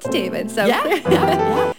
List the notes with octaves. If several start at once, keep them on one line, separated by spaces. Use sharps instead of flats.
B2 A3 C4 C5
F#2 E3 B3 B4
G4
A4
B4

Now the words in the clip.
to David. So yeah, yeah, yeah.